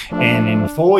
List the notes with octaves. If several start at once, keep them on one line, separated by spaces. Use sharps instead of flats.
F3 A3 D4